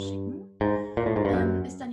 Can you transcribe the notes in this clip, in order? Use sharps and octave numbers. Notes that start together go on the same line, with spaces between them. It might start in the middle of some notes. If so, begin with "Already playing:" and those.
Already playing: G2
G#2
A#2
A2
G#2
G2
F#2